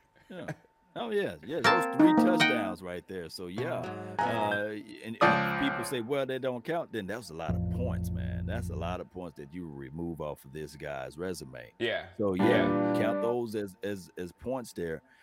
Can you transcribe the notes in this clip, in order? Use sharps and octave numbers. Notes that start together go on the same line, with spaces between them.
A#3 C4 A5
D#4
A#3
D#5 F#5 G5
B2
G#2 F#3
F#2 A#2 B3 G#5 A#5 F#6
G6
C#2 F3 D5 D#6
A1 F2
A#2 E3 G3 D4 F4 G4 B4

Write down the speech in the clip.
Yeah. Oh yeah, yeah, those three touchdowns right there. So yeah, uh, and, and if people say, well, they don't count, then that's a lot of points, man. That's a lot of points that you remove off of this guy's resume. Yeah. So yeah, Yeah. count those as as as points there.